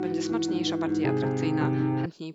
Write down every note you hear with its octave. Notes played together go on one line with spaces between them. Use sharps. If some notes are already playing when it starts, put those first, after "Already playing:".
Already playing: G#2 F#4
E3
E3
G#2
E3
G#2
C3 G#4
C3
D#3
C3
D#3